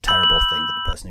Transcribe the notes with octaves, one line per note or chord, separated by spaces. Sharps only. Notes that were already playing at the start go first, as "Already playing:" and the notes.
B5 E6 G6 F#7
F#7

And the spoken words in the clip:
terrible thing that the person